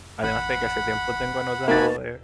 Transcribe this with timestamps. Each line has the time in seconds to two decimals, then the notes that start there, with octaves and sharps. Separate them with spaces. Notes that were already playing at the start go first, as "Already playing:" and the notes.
0.23 A1 F#5 B5
1.68 A#3 D#4 F#4 G#5 B5 A6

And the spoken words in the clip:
Además de que hace tiempo tengo anotado